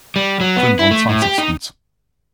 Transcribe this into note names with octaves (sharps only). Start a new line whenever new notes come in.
G3
F#3
B3
E4
A3
A2
G4
D#4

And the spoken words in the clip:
25.